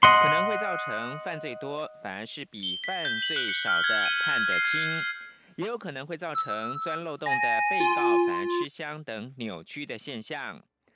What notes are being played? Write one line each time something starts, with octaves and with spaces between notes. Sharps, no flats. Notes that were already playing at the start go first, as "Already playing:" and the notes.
D#5 F#5 C6
G7
B6
G6
F#7
F#6
C#7
F6
G#6
D#7
C7
G#6
E6
G#5 A#6
F4